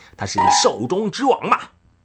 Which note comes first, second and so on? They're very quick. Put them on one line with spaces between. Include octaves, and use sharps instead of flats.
A#5 B5 G5 G#5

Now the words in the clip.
他是兽中之王吗？